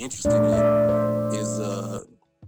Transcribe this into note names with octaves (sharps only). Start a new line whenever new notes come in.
A#2 F3 A3 D4 D5
E5
D5
C5